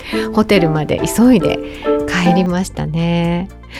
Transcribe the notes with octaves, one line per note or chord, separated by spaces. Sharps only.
A3 E4 A4
D4 G4 E5 G5
E4 G4 E5 A5
D4 A4 C5
D4 A4 D5 A5
A3 E4 C5 G5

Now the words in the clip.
ホテルまで急いで帰りましたね。